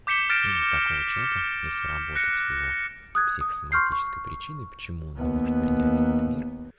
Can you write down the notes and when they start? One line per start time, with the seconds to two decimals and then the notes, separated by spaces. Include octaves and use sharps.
0.07 D6 G6 B6 C#7 E7 G7
0.29 F6 G6 A6 A#6 D7 E7
2.16 F#6 A#6 C#7
3.15 D#6 F#6 G#6
3.41 D#6
3.72 C6 C#6 F6 G6 C7
3.92 C#6
5.15 D#2 B3